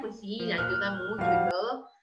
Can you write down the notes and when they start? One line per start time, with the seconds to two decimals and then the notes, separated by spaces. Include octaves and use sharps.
0.40 F3
0.58 A#2 F6 F#6
1.18 A2 F3 G3 A3 F#4 F5